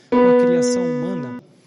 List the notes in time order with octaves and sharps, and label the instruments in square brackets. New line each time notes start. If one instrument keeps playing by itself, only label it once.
[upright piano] B3